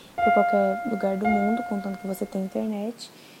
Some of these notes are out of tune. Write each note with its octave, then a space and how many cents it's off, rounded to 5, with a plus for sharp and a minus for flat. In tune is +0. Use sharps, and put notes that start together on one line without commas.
F5 +0
F5 +20